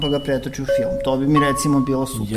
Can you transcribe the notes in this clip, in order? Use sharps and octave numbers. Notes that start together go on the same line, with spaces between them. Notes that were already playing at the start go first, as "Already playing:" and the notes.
F#7
C#5
C#6